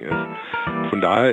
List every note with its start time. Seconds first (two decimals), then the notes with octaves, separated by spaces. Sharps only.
0.11 E3 G3 A#3 A#4
0.25 A4
0.54 A#4
0.67 E3 G3 A#3 D5
0.95 E5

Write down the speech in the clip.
ist. Von daher